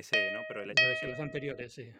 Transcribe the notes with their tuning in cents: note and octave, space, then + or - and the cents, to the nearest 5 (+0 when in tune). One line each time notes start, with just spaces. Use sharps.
D#5 +15
D#5 +35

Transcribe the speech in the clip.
SE, ¿no? Pero el hecho de que... Los anteriores, sí.